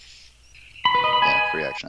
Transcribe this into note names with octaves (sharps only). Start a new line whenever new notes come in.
B5
B4
D#5
B5
G#5